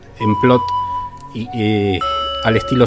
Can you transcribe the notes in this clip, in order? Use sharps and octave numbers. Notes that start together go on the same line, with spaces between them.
B5
F#5
C#5 E6